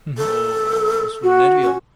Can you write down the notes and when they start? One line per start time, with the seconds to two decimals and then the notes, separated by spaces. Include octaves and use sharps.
0.18 A4
1.23 F#4
1.62 C#4